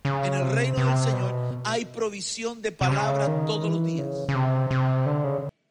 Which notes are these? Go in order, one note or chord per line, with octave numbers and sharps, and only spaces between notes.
C#3
C3
C3
B2
C3
C#3
D#3
E3
C#3
C#3
C3
C3
D3
C#3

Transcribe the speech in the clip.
en el reino del Señor hay provisión de palabra todos los días.